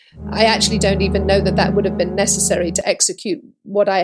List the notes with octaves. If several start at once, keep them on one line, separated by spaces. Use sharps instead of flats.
D#2 F#3 G#3